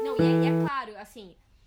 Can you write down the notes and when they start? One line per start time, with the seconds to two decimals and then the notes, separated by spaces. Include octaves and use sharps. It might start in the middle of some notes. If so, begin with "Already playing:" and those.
Already playing: A4
0.19 E3